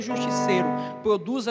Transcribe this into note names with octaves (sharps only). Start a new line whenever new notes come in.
D3 G3 B3 D#5 B5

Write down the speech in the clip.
justiceiro, produza